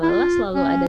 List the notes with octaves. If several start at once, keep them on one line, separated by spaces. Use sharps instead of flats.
E4
F4
C#4